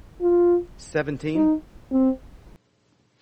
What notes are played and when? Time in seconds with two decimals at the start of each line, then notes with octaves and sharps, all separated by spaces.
0.21 F4
1.35 D#4
1.92 C4